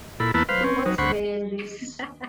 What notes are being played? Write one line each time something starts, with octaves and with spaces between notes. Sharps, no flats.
A#2 E4 A4 B5
E2 A#3 B3 E4 B4 A5
B4 C5 F5
C4 C#4
F#3 D#4
D2 C5 F#5 B5 C#6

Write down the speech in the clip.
Duas vezes.